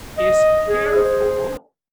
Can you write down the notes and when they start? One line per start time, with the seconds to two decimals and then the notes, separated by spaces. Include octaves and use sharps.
0.18 D#5
0.68 G#4
0.96 C5